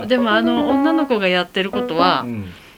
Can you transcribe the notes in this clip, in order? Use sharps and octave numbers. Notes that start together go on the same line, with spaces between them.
C#5
E4
E4
D4
C#4
B3
C#4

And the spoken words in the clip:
そう。でもあの女の子がやってることは、うん